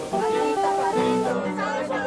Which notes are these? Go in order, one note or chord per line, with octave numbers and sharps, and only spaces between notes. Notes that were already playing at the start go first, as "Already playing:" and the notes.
G4
A4
G4
A4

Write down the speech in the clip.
Eh, pasito, pasito.